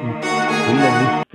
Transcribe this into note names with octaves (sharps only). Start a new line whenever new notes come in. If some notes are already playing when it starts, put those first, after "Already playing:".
Already playing: D#3 A#3
F#4 F#5
G#4 G#5
F#4 F#5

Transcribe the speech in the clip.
die Fehler nicht,